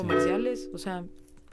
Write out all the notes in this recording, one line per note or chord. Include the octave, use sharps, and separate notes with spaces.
D4 F#4 A4 B4 E5